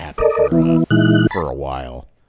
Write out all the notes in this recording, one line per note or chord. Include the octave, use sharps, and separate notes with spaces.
A4 A#4 D5 D#5
E3 B3 E4
A#2 E3 G#3 D#4 E4 F#6
A5 B5